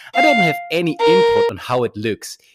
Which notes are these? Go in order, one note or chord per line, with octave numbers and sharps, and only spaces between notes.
F5
A#4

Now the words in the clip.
I don't have any input on how it looks.